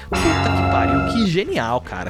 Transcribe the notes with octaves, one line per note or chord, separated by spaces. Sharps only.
C#2 F#2 F5 E6